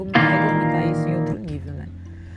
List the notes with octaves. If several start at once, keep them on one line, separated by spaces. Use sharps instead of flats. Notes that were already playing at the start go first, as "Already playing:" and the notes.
A#2 D#3 E3 A#3 F4